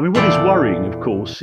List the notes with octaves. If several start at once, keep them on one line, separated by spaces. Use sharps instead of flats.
E2 A#2 A4 D5 G5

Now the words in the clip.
mean, what is worrying, of course,